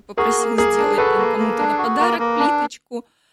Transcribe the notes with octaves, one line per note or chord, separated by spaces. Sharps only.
F#4 G#4 A#4
A#3
A#3 G#4 A#4
D4
F#4 A4 B4
A#3
A#3
D4
F#4
A#3
A#3
D4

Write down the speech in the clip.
попросил сделать там кому-то на подарок плиточку–